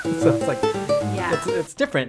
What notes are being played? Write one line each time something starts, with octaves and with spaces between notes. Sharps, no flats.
E3
A#2
C4
A4
G3
D5
G#2
F2
E5
A#4